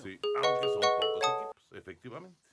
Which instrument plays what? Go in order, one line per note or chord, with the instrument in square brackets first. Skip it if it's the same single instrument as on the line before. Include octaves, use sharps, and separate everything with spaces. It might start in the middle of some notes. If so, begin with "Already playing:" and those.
[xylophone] G#4
B4 D#5 F#5 C#6
G#4
B4 D#5 F#5 C#6
A4
C#5 F#5 A5 D#6